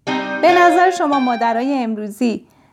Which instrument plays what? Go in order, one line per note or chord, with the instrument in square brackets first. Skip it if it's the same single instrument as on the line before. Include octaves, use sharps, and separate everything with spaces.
[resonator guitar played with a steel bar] G3 C4 D#4
F4 C#5 F5
G5